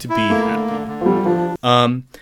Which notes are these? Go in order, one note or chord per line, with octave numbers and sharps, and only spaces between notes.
E4
A3 A#3
D3
D3
D3
F3
E2 G3
F3 D4